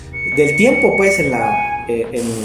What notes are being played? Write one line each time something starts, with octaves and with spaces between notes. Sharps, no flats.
C#7
G#5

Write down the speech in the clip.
Del tiempo, pues, en la, en,